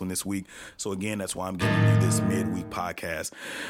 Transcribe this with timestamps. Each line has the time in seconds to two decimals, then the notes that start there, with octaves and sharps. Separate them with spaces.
1.60 F#2 A2 D#3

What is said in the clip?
one this week. So again, that's why I'm giving you this midweek podcast.